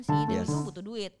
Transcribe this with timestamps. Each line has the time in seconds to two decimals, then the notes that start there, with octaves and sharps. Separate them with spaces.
0.09 D3 A5
0.28 A3
0.48 D3